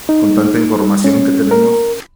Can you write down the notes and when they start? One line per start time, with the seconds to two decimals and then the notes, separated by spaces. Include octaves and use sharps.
0.09 D#4
1.04 C#4
1.51 A#4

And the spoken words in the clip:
con tanta información que tenemos.